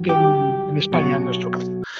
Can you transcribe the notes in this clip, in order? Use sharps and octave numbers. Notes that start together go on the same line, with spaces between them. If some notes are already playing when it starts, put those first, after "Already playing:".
Already playing: G2 D#3 F#3
G4
B1 B2 F#3